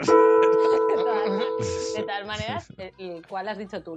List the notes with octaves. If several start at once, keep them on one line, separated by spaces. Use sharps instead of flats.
E4 A4 B4